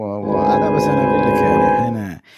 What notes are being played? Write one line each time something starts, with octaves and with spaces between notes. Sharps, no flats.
G#1 D2 C#3 B4 C5 G#5